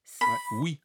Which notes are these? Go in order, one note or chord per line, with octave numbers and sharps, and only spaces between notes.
B5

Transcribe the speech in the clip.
Oui.